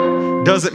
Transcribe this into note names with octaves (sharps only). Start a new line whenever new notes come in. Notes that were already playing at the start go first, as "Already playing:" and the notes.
Already playing: F3 C4 C6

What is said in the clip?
it. Doesn't